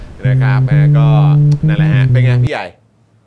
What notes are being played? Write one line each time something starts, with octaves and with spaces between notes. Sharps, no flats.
C3
D3
D#3
D#3
C3
B2